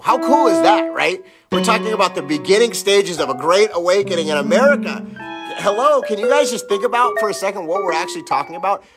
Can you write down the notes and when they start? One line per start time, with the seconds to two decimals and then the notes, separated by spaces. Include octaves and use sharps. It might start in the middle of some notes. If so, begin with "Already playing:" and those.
0.11 E4
1.52 F#3 C#5 C6 F#7
3.18 G#4 F5 F#5
4.02 C3 G3
4.40 G#3 A3
5.16 E4 G#5 A5 G6
6.03 D5
6.23 B4
6.70 G4
7.04 G#4
7.17 E5
7.75 G#4
7.88 F4
8.31 G#5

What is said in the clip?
How cool is that, right? We're talking about the beginning stages of a great awakening in America. Hello, can you guys just think about for a second what we're actually talking about?